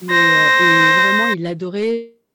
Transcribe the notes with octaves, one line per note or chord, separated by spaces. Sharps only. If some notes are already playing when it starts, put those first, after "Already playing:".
C5 A#6